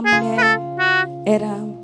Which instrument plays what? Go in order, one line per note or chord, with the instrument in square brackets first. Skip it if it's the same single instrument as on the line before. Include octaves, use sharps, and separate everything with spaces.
[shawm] G#4
B4
A4
F#4